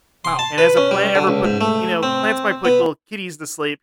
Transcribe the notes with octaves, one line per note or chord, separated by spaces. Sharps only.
C6
A5
B4
C#4
G3
D3
C#2
G#2
A3
C4
B3